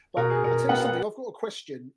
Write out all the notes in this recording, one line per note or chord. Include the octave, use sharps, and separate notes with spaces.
B2 A#4
G#4
B2 A#4
B3 F#5